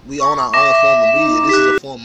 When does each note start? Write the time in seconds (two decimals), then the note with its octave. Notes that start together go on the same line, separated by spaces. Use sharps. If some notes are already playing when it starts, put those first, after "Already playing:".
0.21 C#6
0.54 E5 D6 A#6 E7
1.15 D#4
1.49 G4 F#6 B6